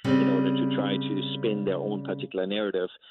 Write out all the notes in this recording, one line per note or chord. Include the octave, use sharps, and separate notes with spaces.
C#3 G3 C4 C#4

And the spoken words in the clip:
in order to try to spin their own particular narrative.